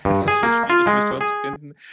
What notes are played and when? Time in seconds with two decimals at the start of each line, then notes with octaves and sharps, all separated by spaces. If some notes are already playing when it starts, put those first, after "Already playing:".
0.05 G2
0.28 G#4
0.43 A#3
0.70 F4
0.87 G#3
1.21 G#4